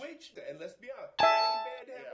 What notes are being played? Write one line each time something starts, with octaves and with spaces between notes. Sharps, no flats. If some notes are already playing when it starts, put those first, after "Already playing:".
E5 G#5 A5